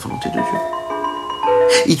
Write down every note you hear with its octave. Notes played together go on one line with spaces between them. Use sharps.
G#5
F5
D4 F4 G#4 E5
E5
C6
D4 F4 G#4 C6
C6
C6
C6
D4 G#4 B4 A5
E5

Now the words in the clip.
volonté de Dieu. Il